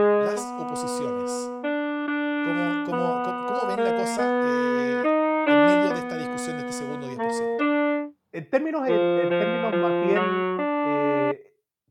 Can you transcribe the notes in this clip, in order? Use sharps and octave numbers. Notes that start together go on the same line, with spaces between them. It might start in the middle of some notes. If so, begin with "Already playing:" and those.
Already playing: G#3
B3
D4
D4
B3
A#3
B3
D#4
D4
B3
A#3
D4
F3
F3
F3
F#3
D4